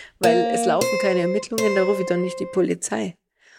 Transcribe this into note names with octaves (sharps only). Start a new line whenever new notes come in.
A#3
C5
C5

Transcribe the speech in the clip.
weil es laufen keine Ermittlungen, da rufe ich doch nicht die Polizei.